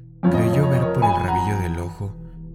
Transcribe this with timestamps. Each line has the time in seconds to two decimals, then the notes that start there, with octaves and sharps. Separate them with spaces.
0.23 F2 F3 C#5
0.34 D#5
0.44 C#5
0.53 D#5
0.63 C#5
0.73 D#5
0.82 A#4 C#5
1.01 G#5 B5
1.28 F#5 A#5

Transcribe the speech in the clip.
creyó ver por el rabillo del ojo